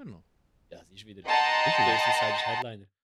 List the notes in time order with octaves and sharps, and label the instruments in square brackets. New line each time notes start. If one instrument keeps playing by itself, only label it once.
[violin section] D#5 F#5 G5 A5 A#5 C6